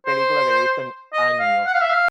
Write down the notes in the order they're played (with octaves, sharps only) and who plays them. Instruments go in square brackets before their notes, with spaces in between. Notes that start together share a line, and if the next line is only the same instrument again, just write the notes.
[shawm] C5
D#5
F5
F#5
F5
E5
F5